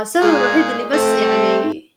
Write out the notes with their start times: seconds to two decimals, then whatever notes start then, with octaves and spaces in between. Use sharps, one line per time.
0.22 A#2 G#3 G#4
0.93 A3 C4